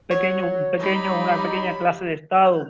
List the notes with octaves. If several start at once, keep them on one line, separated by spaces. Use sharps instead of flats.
F#3 C#5
G3 D#4 B5